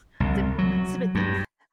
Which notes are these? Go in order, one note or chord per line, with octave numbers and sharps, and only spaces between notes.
C2
F#3
G2